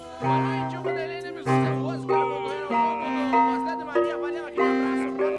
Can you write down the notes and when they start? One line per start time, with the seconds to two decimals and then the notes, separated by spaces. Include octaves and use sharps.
0.22 C3 A#4 G5 A#5
0.84 G4 C5 F5
1.46 C3 A#4 G5 C6
2.09 G4 A#4 G5 A#5
2.70 A#3 A#4 F5 A#5
3.02 C4
3.33 A#4 F5 A#5
3.95 F4 A#4 D5
4.57 C4 G4 A#4 F5 C6
5.19 G4 D5